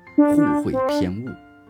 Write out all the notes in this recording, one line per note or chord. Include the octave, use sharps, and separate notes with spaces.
D4
D4
C4
D4